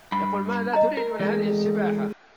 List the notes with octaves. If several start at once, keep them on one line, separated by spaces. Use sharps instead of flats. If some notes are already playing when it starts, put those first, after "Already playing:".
G2 B5
D#5 A#5
A#4
E3 G#3 A3 G#4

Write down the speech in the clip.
يقول ماذا تريد من هذه السباحة؟